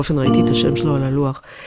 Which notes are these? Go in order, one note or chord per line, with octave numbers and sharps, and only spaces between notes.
G2 A#2 F4 D6 F#7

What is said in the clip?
אופן, ראיתי את השם שלו על הלוח.